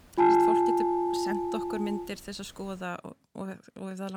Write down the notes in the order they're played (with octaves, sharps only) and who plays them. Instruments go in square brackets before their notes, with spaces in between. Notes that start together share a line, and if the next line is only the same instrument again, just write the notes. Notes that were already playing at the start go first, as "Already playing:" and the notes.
[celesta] F4 G#5 A5